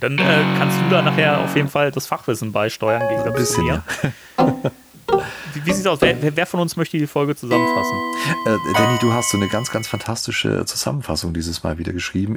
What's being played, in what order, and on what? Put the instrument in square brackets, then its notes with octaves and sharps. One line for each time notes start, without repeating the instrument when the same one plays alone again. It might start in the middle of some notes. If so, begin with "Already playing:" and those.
[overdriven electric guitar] C#3 F#3
[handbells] G#5
C#5
G#4
B5
[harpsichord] B3 C4 D4 D#4 F4
G4 A#4
D4 C#5
B2 D3 D#5
[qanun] B3 E4 [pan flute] C6 [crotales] B6
[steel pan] D#5 F#5 B5 [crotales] C#7 F#7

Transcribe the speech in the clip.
Dann äh, kannst du da nachher auf jeden Fall das Fachwissen beisteuern gegen Ein bisschen, mir. Wie, wie sieht's aus? Wer, wer, von uns möchte die Folge zusammenfassen? Äh, Danny, du hast so eine ganz, ganz fantastische Zusammenfassung dieses Mal wieder geschrieben.